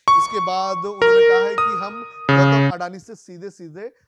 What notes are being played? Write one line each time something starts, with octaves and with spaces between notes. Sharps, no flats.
C#6
A#4
D#6
C#3